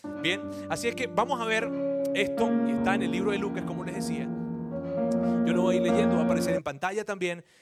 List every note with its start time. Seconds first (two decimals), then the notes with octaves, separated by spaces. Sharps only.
0.04 G2 D4
0.43 G2
0.83 F3
1.21 F3
1.60 C#3 C#4
1.99 C#3
2.37 C#3 A#3
2.77 C#2
3.16 F2
3.55 E3
3.94 F2 A#3
4.32 E3
4.71 F2 C#4
4.97 A#3
5.11 F2
5.23 A#3
5.49 F3 C#4
5.88 F2 A#3
6.27 F3 C#4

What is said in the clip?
Bien, así es que vamos a ver esto, y está en el libro de Lucas, como les decía. Yo lo voy a ir leyendo, va a aparecer en pantalla también,